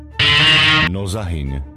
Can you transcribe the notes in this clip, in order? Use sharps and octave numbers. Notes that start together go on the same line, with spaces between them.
D3
D#3
D#3